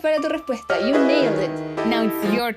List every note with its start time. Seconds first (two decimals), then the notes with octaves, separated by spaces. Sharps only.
0.17 D6
0.70 G4 C#5 D#5 F6
0.93 E4 F#4 G#4 B4 D#5 E5
1.21 D#3
1.77 E4 G4 A4 D#5
2.22 F3 G#3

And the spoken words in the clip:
para tu respuesta. You nailed it. Now it's your